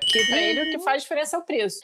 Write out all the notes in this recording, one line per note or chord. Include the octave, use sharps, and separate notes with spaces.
F#7
G7
A#6
C#7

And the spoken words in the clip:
Porque para uhum. ele o que faz diferença é o preço.